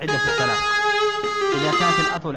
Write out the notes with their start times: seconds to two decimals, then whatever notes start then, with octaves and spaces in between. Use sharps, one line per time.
0.09 G#4
0.27 A#4
0.38 G#4
1.24 G#4
1.41 G4
1.52 F4
1.73 G#4
1.80 G4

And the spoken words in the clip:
عدة الطلاق. إذا كانت الأطول